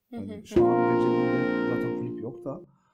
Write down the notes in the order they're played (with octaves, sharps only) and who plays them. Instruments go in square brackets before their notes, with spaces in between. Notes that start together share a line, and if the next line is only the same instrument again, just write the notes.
[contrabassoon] A#1 [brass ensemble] C4 A#4 [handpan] F4